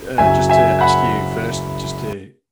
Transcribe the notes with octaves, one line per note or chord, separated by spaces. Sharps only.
F#1 F#2 F#3 E5 G#5
E5 G#5
F#5 B5